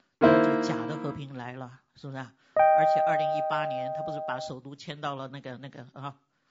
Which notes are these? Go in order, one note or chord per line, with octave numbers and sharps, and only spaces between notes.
D#3 A#3 E4 C5
D#5 G5